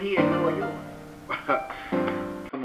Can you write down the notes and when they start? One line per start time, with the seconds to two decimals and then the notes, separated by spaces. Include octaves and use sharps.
0.17 G2 D#3 A#3 D4 C5
0.32 D5
0.47 D#5
0.61 F5
1.49 G5
1.92 G2 F3 C4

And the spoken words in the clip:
he ignores yours? Come